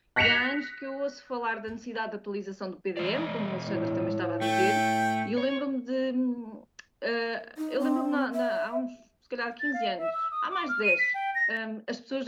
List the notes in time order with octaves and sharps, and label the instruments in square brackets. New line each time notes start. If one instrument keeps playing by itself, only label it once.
[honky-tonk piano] F#6 A#6 B6 C#7 E7 F7
[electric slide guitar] E3 G#3 D5
[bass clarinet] A2
[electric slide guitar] A3 [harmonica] G5
[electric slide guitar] C#5
[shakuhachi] D#4
C4
E5
[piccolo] A6
F5
E5
E6
D#6
D6
F6
D#7
B6
G5
A#6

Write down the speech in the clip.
E há anos que eu ouço falar da necessidade de atualização do PDM, como o Alexandre também estava a dizer, e eu lembro-me de. Uh, eu lembro-me há uns, se calhar, 15 anos, há mais de 10, um, as pessoas